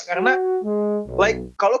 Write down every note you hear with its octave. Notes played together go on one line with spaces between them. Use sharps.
F#4
G#3
B1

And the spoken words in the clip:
karena like kalau